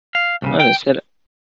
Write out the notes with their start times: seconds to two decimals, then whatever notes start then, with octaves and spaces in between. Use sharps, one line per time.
0.15 F5
0.42 C2 A#2 C#3
0.60 G5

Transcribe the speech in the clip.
Mano, será,